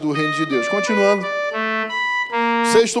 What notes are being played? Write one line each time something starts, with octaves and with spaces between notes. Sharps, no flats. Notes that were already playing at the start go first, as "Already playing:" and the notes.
D#5
D5
B4
D5
A3
B5
A#3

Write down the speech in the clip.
do reino de Deus. Continuando. O sexto